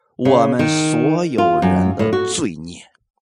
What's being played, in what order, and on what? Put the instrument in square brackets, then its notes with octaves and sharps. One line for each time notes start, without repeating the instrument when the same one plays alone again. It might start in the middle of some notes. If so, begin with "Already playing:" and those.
[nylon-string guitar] C#3
D#3
F4
F#2
A2
F#4